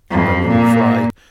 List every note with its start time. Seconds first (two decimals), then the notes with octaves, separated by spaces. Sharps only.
0.10 F2
0.48 A#2